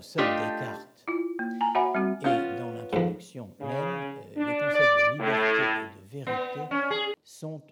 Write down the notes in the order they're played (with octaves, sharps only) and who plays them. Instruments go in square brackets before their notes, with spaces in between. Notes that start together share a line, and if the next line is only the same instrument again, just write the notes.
[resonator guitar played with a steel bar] A3 D4 F4 G4 D#5
[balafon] E4 F4
A#3
G#5 A#5
F#4 C#5 E5 F#5 G#5 B5
G3 C4 F#4
[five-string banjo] B3 C#4 F4
[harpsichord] F2 G#2
[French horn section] C#3
D4
D5
A2
[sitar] B3
C#4
G#4